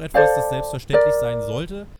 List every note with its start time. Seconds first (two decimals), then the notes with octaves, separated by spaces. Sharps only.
0.14 A4 C5 D5 F5
0.93 A#4 D5